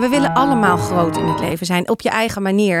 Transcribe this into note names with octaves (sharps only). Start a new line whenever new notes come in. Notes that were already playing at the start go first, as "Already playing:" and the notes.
Already playing: B5
E3
E3
G#2
D#3
G3 A#5
B5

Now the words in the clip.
We willen allemaal groot in het leven zijn, op je eigen manier.